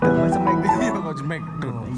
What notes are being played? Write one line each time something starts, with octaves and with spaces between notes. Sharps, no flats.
E2 E3 G3 B3 B4
E5
G5
B5
A5
E5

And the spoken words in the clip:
Tambah semek. Iya kok smack